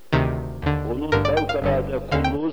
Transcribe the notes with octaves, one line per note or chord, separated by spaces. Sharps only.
D2 C3 D#3
D#2 D3
A1 G2 D3 A#4
D5
G5
F5
G1 G2 D3
D#2 D3 F5
G5